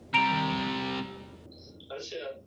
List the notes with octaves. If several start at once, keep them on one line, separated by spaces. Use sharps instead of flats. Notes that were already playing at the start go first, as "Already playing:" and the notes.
C3 G3 A#5 D7 F7